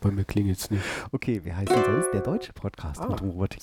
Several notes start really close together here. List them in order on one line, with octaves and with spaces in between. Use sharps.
E5 F#4 C5 D5